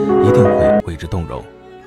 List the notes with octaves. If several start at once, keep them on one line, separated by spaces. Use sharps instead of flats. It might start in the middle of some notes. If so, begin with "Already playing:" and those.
Already playing: C#3 G#3 G#4
F#4
G#3 B4
D#5
G#3 F#5